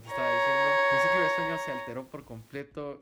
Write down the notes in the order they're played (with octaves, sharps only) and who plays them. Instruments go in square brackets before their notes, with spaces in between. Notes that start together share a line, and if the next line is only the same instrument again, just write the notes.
[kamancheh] C#5 A#5